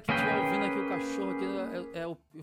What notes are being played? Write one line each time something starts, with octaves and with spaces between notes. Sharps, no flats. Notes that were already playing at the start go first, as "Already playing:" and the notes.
A#3 C#4 G#4 B4 G5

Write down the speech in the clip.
que estiver ouvindo aqui o cachorro aqui, é, é eu